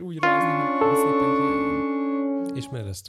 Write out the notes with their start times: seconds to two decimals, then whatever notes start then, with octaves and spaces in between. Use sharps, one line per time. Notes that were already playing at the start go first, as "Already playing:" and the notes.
0.23 C#4 D4 F4 C#6
0.81 A4